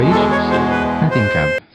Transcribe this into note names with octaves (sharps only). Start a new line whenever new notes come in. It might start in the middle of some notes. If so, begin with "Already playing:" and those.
Already playing: E2 B2 G#3
A4
C#5
C5
B4
C5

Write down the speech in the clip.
is. Hát inkább.